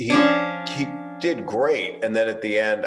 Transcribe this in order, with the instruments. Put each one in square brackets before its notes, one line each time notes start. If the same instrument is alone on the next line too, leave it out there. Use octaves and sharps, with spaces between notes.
[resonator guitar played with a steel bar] F3 C#4 D4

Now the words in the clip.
he he did great, and then at the end,